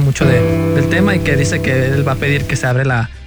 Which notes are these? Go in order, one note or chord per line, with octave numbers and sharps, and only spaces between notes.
G2 E3